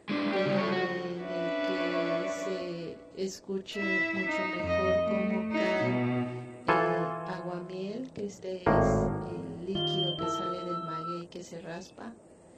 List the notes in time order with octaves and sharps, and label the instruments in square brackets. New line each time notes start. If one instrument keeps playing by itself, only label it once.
[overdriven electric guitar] G#3 D4
G4 D5
C#3 G3
A4 C#5
F#4
[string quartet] C#4 D4 B4 D5 E5
[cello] E4 E5
D#4
F2 D#5
A3
D#4 E4
B2
[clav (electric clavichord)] E3 F4 A4 G#5
G#1 A2 A#3
[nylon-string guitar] D#3 G3 F4 [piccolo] G7
[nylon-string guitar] E4 A#4 A5 [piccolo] E6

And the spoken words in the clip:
eh, en el que se escuche mucho mejor cómo cae el aguamiel, que este es el líquido que sale del maguey que se raspa.